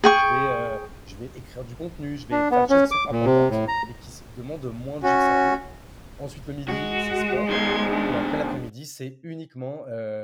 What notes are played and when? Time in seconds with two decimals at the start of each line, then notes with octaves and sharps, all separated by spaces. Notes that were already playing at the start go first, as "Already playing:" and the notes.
0.04 G#4 G5 C#6
2.32 D4
2.51 B3
2.70 C#4
2.91 D6
3.12 A#2
3.25 C3
3.50 A2
3.68 A#5
5.03 C#4 F#4
6.68 G#3 F#4
7.49 B2 D#3 C6 G#6
7.89 D4